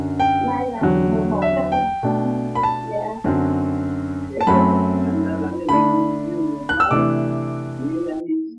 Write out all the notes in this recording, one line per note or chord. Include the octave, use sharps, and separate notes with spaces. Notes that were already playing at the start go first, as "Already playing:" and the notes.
Already playing: F#2 D3 F#3
G5
E2 D3 F#3
E5
G5
B2 A3 D4
B5
A5
F#2 D3 F#3 C4
A5
F#2 F#3 A3 C4 B5
D3 A3 D4 B5
F#6
E6
C3 E3 A3 D4 D6